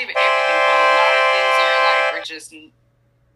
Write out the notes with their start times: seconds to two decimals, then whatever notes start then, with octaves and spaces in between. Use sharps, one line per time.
0.16 C5 D5 E5 G5 G#5 C6